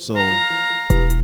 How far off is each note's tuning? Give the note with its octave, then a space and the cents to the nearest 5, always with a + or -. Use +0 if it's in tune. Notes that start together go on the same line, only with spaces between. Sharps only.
F5 +20 A#5 +0